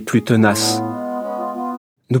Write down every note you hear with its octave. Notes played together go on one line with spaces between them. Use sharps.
G#4
A2 F#4
F4
B3 D4
F4
G#3
B3 C#4
F4
B3 F4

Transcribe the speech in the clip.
plus tenace. Nous